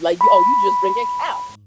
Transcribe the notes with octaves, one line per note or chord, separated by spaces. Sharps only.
B5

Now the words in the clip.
Like, you, oh, you just drinking cow. Mm.